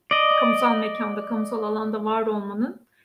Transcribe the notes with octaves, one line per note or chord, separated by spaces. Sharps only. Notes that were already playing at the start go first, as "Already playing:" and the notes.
D5 D#5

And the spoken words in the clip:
kamusal mekanda, kamusal alanda var olmanın,